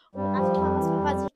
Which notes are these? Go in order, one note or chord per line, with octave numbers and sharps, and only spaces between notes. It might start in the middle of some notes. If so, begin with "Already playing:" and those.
G2 G3
F3
F2
E3
F2